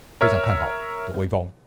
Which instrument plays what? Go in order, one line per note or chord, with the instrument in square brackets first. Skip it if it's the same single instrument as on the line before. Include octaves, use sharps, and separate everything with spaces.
[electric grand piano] A#4 C#5 E5 E6 F6